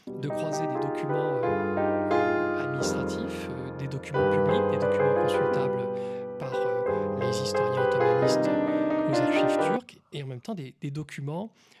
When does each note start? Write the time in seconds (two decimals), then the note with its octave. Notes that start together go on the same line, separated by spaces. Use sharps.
0.07 B2 G3
0.30 D#4 G4
0.53 D#4 G4
0.75 F4 G#4
1.09 G4 B4
1.43 G2 D3 G3 F4 G#4
1.77 D#4 G4
2.11 F4 G#4
2.78 F2 D#3 G3
4.14 G2 D#3 G3 G4 B4
4.49 G#4 C5
4.82 B4 D5
4.99 G#4 C5
5.16 F4 G#4
5.34 G4 B4
5.51 B2 G3
6.42 C5
6.52 G4 B4
6.86 G2 D#3 G3 G#4 C5
7.21 G#4 C5
7.54 G#4 C5
7.77 G4 B4
8.00 F4 G#4
8.22 C3 D#3 G3 D#4
8.45 D4
8.67 D#4
8.90 D#4
9.12 D4 F4
9.36 D#4 G4
9.58 D#3 G3 G4 B4